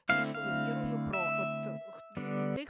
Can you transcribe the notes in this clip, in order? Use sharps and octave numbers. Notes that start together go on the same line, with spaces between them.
D3 A3 C4 E4 F5
F5
E5
D3 G3 B3 D4